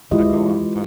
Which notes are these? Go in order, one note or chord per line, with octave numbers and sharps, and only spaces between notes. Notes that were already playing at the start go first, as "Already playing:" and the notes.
E3 G#3 E4 F4 G4 D#5